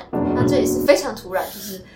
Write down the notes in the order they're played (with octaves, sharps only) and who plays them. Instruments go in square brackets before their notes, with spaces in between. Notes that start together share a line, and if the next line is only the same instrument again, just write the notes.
[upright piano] F#1 E2 B2 F#3 D4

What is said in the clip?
嗯那这也是非常突然，就是